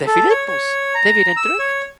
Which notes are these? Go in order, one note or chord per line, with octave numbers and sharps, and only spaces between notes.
A4
C#5
C#5
A#5
E6
C#5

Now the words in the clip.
der Philippus, der wird entrückt.